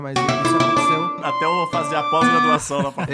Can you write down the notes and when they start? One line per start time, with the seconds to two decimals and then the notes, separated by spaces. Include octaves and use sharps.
0.16 F#4
0.28 E4 D6
0.45 E4
0.60 E4
0.77 D4
1.24 C6
1.73 D4 D6
2.21 B3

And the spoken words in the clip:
Mas isso aconteceu. Até eu fazer a pós-graduação na faculdade.